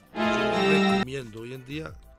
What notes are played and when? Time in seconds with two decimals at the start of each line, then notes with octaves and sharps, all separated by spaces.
0.14 A3 E4 F4 G#4 A4 D#5
0.50 G3 F5 G5 E6 A#6